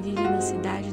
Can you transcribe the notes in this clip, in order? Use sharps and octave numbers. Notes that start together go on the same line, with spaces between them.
F4
G#3 F#4
C4